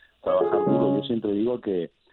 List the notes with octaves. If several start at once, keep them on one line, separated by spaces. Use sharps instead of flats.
C#5
G#4
G#4
C#3 G#3 C#4